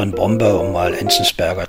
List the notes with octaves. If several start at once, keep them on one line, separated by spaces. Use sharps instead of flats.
F4 A#4
C5
F4 A#4 D5
A#4 D5
F4 C5 D#5
G4
G#4
G4 F5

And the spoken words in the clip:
und Bombe, um mal Enzensberger